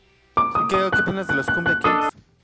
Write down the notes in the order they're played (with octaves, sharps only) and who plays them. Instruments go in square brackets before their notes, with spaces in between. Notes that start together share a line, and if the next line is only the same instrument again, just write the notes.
[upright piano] D6
D#6
D#6
F#6
F#6
F#6
F#6
[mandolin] D4 A4 D#5 [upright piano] D#6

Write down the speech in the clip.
¿Y Son- qué, qué opinas de los Cumbia Kings?